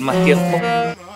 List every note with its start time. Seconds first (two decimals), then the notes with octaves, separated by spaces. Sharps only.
0.11 F3 F#3
0.35 F3
0.49 E3
0.62 A#3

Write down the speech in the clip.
más tiempo.